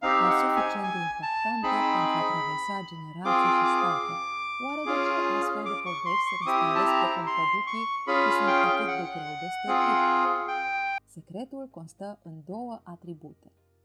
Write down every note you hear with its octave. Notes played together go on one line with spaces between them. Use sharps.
C4 D#4 G4 F5
F#5
G#5
G#5
A5
C4 D#4 G#4 B5
C4 F4 G#4 D6
D6
C#4 F4 G#4
D6
C#6
C6
C#6
D6
C4 E4 G4 D#6
A5
A#5
C6
C#6
C#4 F4 G#4 B5
G5
F#5
C4 F4 G#4
G5